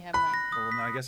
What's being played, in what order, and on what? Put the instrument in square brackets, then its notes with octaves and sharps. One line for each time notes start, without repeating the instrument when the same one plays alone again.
[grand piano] B5 [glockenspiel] F#6
[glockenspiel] A#6
D#6
B6